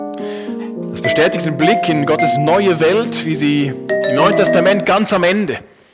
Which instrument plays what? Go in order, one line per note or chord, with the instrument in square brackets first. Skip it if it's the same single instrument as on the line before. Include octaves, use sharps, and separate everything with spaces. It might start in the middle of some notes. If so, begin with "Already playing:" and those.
Already playing: [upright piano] G#3 D4 [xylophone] F#5
[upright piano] G#3
A#3
F3
[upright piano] D#4 [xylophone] E5
[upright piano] F3
[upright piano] F#3 [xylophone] F5
[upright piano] A#2
[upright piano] B3 [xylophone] F5
[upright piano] A#2
E3
A#3
G3
C3
[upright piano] G3 [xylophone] D#5
[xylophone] D5
[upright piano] E3 [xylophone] D#5
[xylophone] E5
[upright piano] B3 [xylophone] D#5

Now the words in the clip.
Das bestätigt den Blick in Gottes neue Welt, wie sie im Neuen Testament ganz am Ende